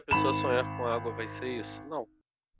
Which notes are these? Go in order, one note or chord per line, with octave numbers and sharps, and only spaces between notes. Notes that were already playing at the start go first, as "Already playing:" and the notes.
G#1 B5 E7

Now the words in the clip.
pessoa sonhar com água vai ser isso? Não.